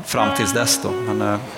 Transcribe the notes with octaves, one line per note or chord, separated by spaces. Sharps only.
C#4
F#4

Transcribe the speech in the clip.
fram tills dess. Då. Men, uh...